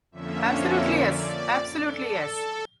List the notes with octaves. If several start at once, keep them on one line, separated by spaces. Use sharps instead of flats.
F2 D3 F3 A#3 C#4 E5
E5
D5
A4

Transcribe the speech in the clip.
Absolutely yes, absolutely yes,